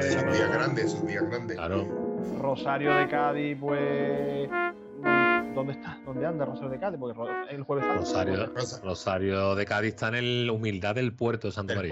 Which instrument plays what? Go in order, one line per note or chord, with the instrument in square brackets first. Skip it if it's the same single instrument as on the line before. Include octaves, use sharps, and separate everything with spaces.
[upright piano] F3 [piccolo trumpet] A#4
[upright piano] D#3
F3
D#3
F3
F3 G#3
F3
F3
F3
F3 G#3
G#3 B3
A#3
G#3 B3
F#3 A#3
A#3 D4
B3 D#4
[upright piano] D4 F4 [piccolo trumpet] F#4
[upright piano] B3 D#4
D4
B3
A#3
G#3 B3
[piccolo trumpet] F4
[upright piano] A#3 D4 [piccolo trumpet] F4
[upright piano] B3 D#4
A#3 D4
[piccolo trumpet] F#4
[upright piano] B3 D#4 [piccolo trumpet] G#4
[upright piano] F4
B3 D#4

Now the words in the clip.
pues, Sus días grandes, sus días grandes. Claro. Rosario de Cádiz, pues. mm, ¿Dónde está? ¿Dónde anda Rosario de Cádiz? Porque el jueves santo. Rosario, Rosa- Rosario de Cádiz está en el humildad del puerto de Santa del María.